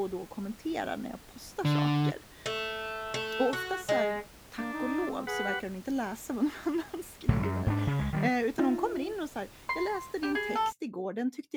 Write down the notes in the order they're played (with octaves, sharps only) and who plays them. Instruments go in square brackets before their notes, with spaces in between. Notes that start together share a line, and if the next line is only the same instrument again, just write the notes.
[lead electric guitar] D3
[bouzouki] A3
A3
F#4
G#3
[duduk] A#3 [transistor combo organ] D4
[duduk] D#4
C4
[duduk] G#4 [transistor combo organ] B4 F#5
[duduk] G4
[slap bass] B1 A2 D3 F#3
F#2
G#2 B3 D4
C#3
C#2 G#3
D#3 F#3 G3
[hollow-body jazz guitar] D#4 F4 E5
[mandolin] C6
G4
G#4
A4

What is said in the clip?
och då och kommenterar när jag postar saker. Och oftast så här, tack och lov så verkar hon inte läsa vad någon annan skriver. Eh, utan hon kommer in och så här, jag läste din text igår, den tyckte